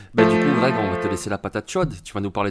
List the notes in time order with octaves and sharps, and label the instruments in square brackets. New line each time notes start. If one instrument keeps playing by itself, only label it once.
[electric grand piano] F3 A3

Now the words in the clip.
Bah, du coup Greg on va te laisser la patate chaude tu vas nous parler